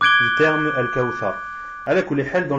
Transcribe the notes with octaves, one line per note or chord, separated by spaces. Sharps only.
D6 F#6 G#6 D7 G7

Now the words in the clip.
du terme Al-Kawthar. Dans